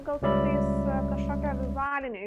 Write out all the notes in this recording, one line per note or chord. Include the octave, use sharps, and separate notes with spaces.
C#2 G3 C#4 D5 E5 B5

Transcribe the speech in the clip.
gal tik tais e, kažkokia vizualinė